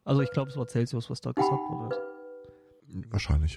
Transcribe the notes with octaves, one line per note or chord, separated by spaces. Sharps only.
B4
D#4 G4 F#5 G5 B5
B4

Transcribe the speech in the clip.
also ich glaube, es war Celsius, was da gesagt worden ist. Wahrscheinlich,